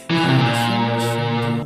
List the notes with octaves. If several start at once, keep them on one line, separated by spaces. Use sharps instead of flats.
E3
C3
A#2